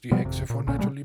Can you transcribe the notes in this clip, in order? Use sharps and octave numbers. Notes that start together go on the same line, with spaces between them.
B2 F3 G3 B3
G#1 F2 C3
A#2
A#1 A#2 C#4
B2 G3 G#3